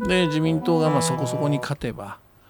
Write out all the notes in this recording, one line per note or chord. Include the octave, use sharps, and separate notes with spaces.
B4
D#2
B3
E3
B2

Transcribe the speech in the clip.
で自民党がまあそこそこに勝てば